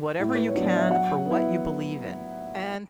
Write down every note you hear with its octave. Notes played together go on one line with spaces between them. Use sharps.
A2
B4
C#5
F#3 B3 D4
D5
E5
F#3 F#5
B3
E4